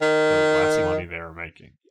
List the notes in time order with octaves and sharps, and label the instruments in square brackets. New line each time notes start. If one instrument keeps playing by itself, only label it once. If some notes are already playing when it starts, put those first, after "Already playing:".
[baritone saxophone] D#3